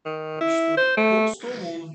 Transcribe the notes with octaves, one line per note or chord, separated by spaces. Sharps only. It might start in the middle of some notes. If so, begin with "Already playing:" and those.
D#3
E4
C5
A3